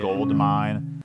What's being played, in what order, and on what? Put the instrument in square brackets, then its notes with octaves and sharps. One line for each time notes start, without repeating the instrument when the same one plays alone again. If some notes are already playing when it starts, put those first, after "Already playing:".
[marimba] C#4
C3
C#4
D#3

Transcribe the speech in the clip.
Goldmine.